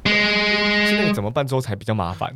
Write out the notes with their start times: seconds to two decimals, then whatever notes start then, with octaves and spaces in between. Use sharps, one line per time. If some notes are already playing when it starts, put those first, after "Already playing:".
0.06 G#3